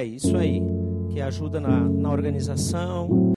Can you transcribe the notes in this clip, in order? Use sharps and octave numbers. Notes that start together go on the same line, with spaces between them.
F#2 F3 A3
F#2 C#3 A3
A2 F#3 C4 F#4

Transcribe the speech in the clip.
aí, isso aí que ajuda na, na organização.